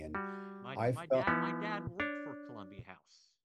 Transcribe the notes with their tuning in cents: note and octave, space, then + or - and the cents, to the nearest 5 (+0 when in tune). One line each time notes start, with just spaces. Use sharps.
G3 +0 F#4 +0
E3 +45 B3 -15 D#4 +45
D4 -10 C#5 +0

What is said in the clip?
And my, I my felt, dad, my dad worked for Columbia House.